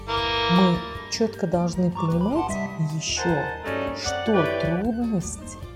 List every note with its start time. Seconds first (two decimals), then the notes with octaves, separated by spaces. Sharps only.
0.08 E3 A#3
1.95 A#5 C#6 D6
2.08 B4
2.21 B5
2.36 F#5 A5 C6
2.49 G3 E5 B6
3.17 A#4 C5 F#5 G#5 A5
3.64 F#3 G3 A3 C#4 D#4
4.04 C4 D5 F#5
4.34 E4 G4 B4 C#5 D5